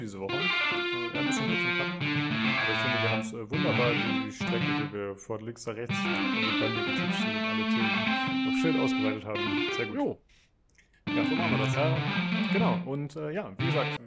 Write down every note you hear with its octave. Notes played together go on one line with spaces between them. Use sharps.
F4
G4
F4
D4
F4
D4
C4
A3
F3
D3
D3
A2
C3
A2
D3
A2
C3
D3
G3
C4
G3
F3
D3
G3
F4
D4
C4
A3
C4
D4
G4
F4
C4
F3
G3
A3
G3
A3
C4
C4
F4
D4
F4
G4
D4
C4
A2
C3
C3
D3
G3
F3
A3
G3
F3
F3
C3
D3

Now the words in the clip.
diese Woche. Äh, ja, ein bisschen kurz und knapp. Aber ich finde, wir haben es äh, wunderbar gestreckt, indem wir von links nach rechts an die Bande getitscht sind und alle Themen noch schön ausgeweitet haben. Sehr gut. Jo. Ja. So machen wir das. Ähm, genau, und äh, ja, wie gesagt,